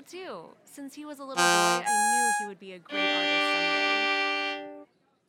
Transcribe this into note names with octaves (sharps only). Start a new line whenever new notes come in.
F3 G5
G#5
D4 G4